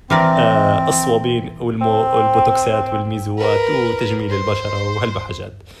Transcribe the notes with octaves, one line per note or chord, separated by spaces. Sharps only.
E3 C4 A#4 D5
C4
A#4 B4
C5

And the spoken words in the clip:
آه، الصوابين والبوتوكسات والميزوات وتجميل البشرة وهالبحاجات.